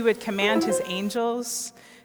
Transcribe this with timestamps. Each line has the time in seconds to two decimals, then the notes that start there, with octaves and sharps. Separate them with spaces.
0.41 G#4
0.48 C5
0.55 E4
0.62 F#4
0.69 C5